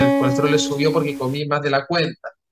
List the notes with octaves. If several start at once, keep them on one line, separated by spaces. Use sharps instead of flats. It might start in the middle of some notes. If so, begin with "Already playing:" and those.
C#4